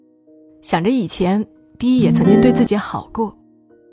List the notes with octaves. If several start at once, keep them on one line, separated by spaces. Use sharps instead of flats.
E3 A#3
C4 D4 G4